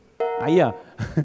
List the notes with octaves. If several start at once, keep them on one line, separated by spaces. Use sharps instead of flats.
A#4 E5 F#5